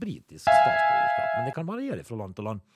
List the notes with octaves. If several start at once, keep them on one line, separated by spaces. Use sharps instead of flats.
E5 F5 G#5